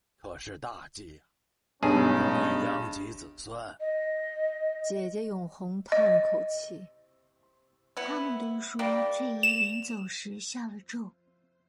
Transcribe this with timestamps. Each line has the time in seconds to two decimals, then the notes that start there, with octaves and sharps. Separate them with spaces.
1.83 B1 G2 G#3 C#4 D#4 G#4
3.80 D#5
5.92 D#5
7.97 B3 E4
8.79 G3 A#3
9.43 E7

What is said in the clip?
可是大忌啊，容易殃及子孙。”姐姐永红叹了口气。他们都说翠姨临走时下了咒，